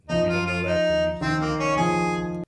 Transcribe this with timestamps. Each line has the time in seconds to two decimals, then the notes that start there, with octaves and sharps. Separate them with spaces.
0.09 F3 D#4
0.28 F4
0.46 F4
0.65 D#4
1.21 D#3 C4
1.40 A#3
1.59 C#4
1.77 F3 G#4